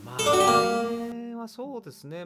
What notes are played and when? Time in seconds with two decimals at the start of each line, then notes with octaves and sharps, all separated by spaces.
0.19 A4
0.26 D4
0.33 F#4
0.40 G4
0.47 A#3